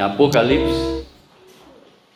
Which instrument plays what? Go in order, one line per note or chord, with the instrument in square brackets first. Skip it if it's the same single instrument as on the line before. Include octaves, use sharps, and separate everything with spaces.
[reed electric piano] C2 A#4 [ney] E4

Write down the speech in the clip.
Apocalipse,